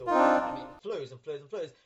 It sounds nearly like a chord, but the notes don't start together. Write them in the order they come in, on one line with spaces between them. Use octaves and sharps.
F4 D#4 C4 D4